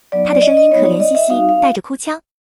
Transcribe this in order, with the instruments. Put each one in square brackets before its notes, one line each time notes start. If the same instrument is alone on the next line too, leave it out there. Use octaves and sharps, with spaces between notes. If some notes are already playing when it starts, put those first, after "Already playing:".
[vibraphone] F#3 B3 D#4 D5
D5
D#5
D#5
F#3 B3 D#4 C#5
D5
D#5
E5
G3 C4 D#4 F#4 F5
F5